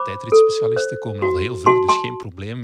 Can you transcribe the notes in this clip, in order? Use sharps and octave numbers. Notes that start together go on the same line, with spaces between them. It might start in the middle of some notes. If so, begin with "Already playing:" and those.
Already playing: C5 B5 D6
A4
C5
F#4
F#4 A5 C6
A5 C6